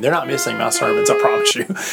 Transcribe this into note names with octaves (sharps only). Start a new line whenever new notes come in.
E4
F4
F4
G#4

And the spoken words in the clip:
They're not missing my sermons, I promise you.